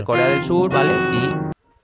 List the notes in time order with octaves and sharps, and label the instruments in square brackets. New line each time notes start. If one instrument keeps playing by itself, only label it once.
[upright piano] D#3 [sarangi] F4
[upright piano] F2
C3
F#1
[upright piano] D#3 [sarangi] F#4
[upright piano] F2
C3
F#1
D#3